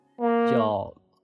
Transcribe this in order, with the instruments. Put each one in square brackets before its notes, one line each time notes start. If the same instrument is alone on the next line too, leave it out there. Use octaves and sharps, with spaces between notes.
[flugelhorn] A#3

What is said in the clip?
比较